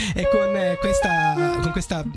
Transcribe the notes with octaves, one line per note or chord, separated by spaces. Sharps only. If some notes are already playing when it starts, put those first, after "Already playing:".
C#5
C#5
G#5
F4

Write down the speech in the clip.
e con, eh, questa, con questa